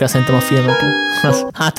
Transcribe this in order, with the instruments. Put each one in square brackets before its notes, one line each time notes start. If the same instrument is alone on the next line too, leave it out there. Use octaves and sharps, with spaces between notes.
[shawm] D#4
[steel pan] C4 B4
[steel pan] A#4 B4 [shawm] G#5
[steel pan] D4 G4
C4 B4 C#5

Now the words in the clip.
rá szerintem a filmekre. Hát,